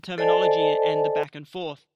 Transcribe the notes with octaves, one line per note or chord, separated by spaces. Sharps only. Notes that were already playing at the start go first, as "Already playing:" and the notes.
A4 C5 D5 D#5 G#5 A5